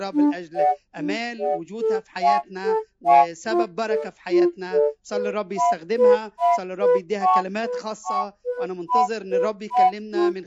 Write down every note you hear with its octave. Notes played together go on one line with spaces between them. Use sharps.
D4
G#4 D5 F#5
D4
G#4 D5 F#5
A4
F5 G#5 C#6
A4
F5 G#5 C#6
F4
A4 D5
F4
A4 D5
B4
F5 B5
B4
F5 B5
B4
F#5 A5 C#6
B4
F#5 A5 C#6
B4
F#5 B5
B4
F#5 B5
F4